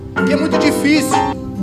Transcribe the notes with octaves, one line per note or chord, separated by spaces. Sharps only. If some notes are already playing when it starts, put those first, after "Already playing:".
F#2 A4 F6
G3 B3 D4 D#4 F4 A4
C4
C#4 G#4 G5 A5 A#5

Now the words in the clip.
que é muito difícil.